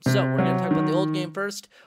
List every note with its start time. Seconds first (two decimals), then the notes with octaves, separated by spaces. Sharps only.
0.06 C3
0.39 F#3
0.71 D#3